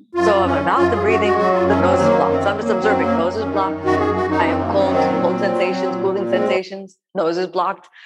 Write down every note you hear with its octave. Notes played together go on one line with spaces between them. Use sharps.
F#2 F4
F#2
C#4
F#2
F#2 F4
G#4
F#2
F#4
G#3
F#4
F#3 F#4
F4
F#2
C#4
F#3 A#3 C4
D#3 A#3
F#2
C4
F#3
F#3 A#3
F#2 C4
F#2 A#3
F#2
D#3 C#4
D#4
F#2
F#2 F#4
G#4
F#2
F#4
F#2
D#4
F#2 C4
D#3 A#3
C4
F#3 C4
A#2
A#2
F#3
F#3
A#2
A#2
G#3 C4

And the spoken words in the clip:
So uh, my mouth is breathing, the nose is blocked. So I'm just observing. Nose is blocked. I am cold, cold sensations, cooling sensations, nose is blocked.